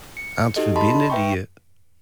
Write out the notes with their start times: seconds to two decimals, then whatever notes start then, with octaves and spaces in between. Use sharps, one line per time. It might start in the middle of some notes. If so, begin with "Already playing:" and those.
0.17 C#7
0.56 D#4 F#4 G4 A4 D#5
0.76 D#5 A5 B5 C6
1.10 B4 E5 G5 C#6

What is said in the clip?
aan te verbinden die je